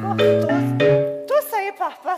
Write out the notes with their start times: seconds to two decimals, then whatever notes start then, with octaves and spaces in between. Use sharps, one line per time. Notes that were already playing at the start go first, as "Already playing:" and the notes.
Already playing: A2
0.19 G#4 B4 D5
0.49 B2 C#4
0.80 D3 G#4 B4 D5
0.88 C#3